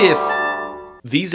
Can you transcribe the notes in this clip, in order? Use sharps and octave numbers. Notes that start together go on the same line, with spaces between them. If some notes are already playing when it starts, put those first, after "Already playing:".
Already playing: D2 D3 G3
A5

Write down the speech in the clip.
if these